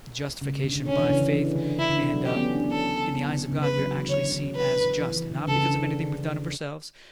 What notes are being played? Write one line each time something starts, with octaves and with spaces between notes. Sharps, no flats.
C#3
D3
D3
D3 C#4
E3
C#3
D3
E3
D3
D3 E4
D3
E3
F#3
C#4 G4
B3
C#4
D4
B3
C#4 A4
B3
C#3
D3
C#3
D3 B4
F#3
E3
D3 C#5
D3
D3
D3
B4
E3
E3
D3
C#3 A4
D3
C#3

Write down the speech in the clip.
justification by faith. And uh, in the eyes of God, we are actually seen as just, and not because of anything we've done of ourselves.